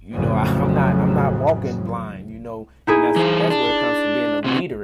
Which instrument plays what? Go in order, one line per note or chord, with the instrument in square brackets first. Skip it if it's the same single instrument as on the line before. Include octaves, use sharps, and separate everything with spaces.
[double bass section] A1 F2 A2 C#3 F#3
[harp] D#4 E4 G#4
[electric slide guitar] E3 C5
D4
C3 C4 F#4